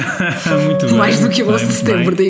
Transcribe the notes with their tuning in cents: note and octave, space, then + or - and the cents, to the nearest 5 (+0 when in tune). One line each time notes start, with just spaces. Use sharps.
D#3 -30 F#3 +0 C#5 +0